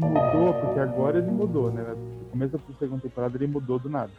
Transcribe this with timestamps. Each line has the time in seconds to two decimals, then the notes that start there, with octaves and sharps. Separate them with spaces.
0.02 A#2 D5
0.16 D#5
0.29 D5
0.34 A#2
0.65 F#3 D5
0.96 A#2
1.28 A#2
1.59 F#3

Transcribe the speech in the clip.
mudou, porque agora ele mudou, né? No começo da segunda temporada ele mudou do nada.